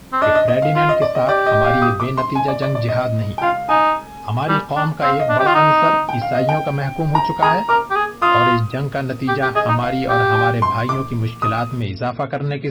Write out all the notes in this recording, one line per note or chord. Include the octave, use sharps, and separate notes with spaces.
C4
D4 D#5
D#5
D#5
F5
F4 F5
D#5
D5
D#5
G4 D5
D#5
F5
D#6
D6
C6
G#5
D5
D5
D5
D#5
G5
F4 F5
D#4 G#5
G3
D4
C4 F5
D#5
D4
G4
F4
D#4
G5
F5
D#5
G5
A#5
G#4 A#5
A#4 D6
G4
G#4
F4 D#6
G4
G4
G#4 D#5
D#4
F5
G4
G5
C6
D6
D#6